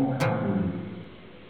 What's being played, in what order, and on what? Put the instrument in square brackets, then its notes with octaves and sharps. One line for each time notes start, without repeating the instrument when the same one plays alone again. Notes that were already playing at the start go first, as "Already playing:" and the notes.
[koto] A2 E3 F3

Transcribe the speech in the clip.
ฆะบุรุษ